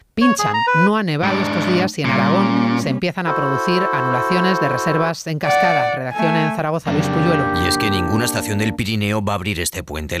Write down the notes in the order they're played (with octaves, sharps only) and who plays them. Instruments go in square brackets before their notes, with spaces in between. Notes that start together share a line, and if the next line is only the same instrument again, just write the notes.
[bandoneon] C#5
G#4
A#5
B4
[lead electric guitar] G#2 D4
[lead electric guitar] A#2 [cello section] G3 A#3 C#4
[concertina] E4 F#4 A4 C5
[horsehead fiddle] D5 F#5
A3 G#5
[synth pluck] F2 C#3 F#3 [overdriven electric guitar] A#3 D4 [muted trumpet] G4